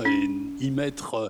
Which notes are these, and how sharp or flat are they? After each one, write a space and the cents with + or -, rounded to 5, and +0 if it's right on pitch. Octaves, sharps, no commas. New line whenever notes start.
C#4 +40